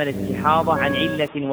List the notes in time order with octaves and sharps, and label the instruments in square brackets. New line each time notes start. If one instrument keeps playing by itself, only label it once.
[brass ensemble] B1 G2
[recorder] C#5